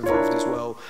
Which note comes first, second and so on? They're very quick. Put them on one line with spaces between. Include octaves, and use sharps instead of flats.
F4 C#5 A#4 E4 D4